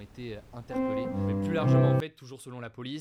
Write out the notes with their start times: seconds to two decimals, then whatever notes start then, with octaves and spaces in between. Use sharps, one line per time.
0.71 C4
1.09 G2
1.61 C3 E3